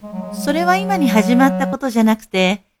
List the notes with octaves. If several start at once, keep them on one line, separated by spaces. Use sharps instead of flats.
G#3
F#3
G#3
F#3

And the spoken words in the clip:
それは今に始まったことじゃなくて、